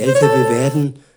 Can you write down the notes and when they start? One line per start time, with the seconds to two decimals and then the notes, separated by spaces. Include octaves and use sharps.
0.07 C5
0.15 C#5
0.22 A4